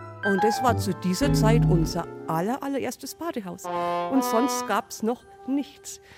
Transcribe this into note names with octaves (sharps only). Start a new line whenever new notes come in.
G6
G#5
G5
G2
G#1 D#3 B3 C#4 G#4
F4
F3
B3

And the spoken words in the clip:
Und das war zu dieser Zeit unser aller, allererstes Badehaus. Und sonst gab es noch nichts.